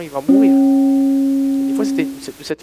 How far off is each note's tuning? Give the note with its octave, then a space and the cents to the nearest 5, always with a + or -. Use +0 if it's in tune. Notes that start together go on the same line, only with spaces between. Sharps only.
C#4 -25